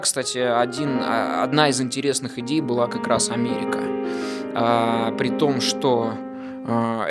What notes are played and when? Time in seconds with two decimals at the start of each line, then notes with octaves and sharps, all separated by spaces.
0.22 G#4
0.40 G4
0.59 F4
0.77 D#4
0.87 A#3
0.95 C4
2.40 A#3
2.59 G#3
2.77 A#3
2.95 A#3
3.13 G#3
3.31 A#3
3.49 C4
3.67 G#4
3.85 G4
4.04 F4
4.22 D#4
4.39 D4
4.58 C4
4.68 C4
4.76 A#3
4.86 G3
4.93 G#3
5.30 C4
5.67 C4
6.02 C4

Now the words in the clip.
кстати, один, а, одна из интересных идей была как раз Америка. А, при том, что а,